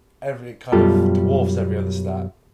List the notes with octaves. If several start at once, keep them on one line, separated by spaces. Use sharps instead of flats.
F#2 B2 G3 F4 G4 A4